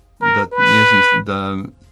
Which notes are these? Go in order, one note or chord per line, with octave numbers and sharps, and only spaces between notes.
A#4
B4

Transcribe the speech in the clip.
da, njezin, da